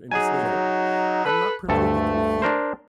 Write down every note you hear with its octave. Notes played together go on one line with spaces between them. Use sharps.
F#3 D#4 G#4 G#5
A4 B4
D2 G2 A3 A4
D4 A#4 C5